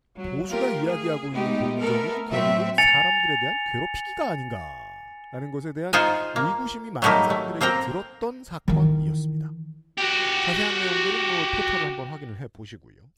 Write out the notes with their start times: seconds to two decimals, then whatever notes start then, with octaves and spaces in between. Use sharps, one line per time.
0.17 F#3
0.50 A3 F4 G4 A#4
0.85 G#4
1.34 G#3 A3 B3 D#4 G4
1.79 A3 B3 A4 A#4
2.29 A2 F#3 A3 C4 E5
2.78 G#5 A6 C#7 F7
5.93 D#4 F4 G#4 C5 F#5 G#5
6.36 A#3
7.02 F#3 G3 A3 A#3 D#4 G4
7.30 A3
7.61 A#3 C4 G5 A#5
8.68 D#3 E3
9.98 F#4 G4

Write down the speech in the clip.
보수가 이야기하고 있는 공정은 결국 사람들에 대한 괴롭히기가 아닌가. 라는 것에 대한 의구심이 많은 사람들에게 들었던 사건이었습니다. 자세한 내용들은 뭐 포털을 한번 확인을 해 보시고요.